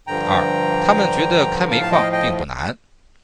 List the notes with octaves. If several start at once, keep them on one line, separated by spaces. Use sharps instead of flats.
G2 D3 F3 G5 A#5
A2 F3 F5 A5
A5
D#5 G5
D#5 G5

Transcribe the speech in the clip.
二、他们觉得开煤矿并不难。